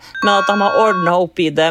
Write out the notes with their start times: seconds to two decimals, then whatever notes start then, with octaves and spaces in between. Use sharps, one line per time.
0.15 G6
0.22 C#6
0.30 F6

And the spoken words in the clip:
men at de har ordna opp i det.